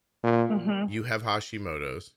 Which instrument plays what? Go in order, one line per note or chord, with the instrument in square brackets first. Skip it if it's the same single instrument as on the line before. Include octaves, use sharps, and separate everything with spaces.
[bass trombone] A#2